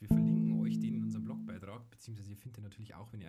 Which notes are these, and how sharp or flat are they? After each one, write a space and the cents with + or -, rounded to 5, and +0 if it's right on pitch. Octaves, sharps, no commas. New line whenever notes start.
E3 +0 A3 +0